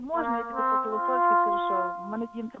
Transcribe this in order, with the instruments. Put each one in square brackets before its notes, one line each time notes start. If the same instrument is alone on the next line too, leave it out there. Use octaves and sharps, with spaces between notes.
[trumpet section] A#3
C4
F4